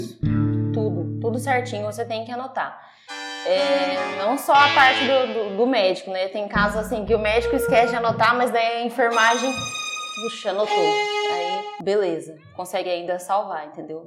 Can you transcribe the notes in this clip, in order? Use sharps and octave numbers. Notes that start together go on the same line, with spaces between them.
A2 D3
D4 B4 G5
G3 C#4 D4 F5
G#2 D#4 G#4 D5
E4 A4
G#1 F#3 A3
B1
A#4
F3
D#6
G#4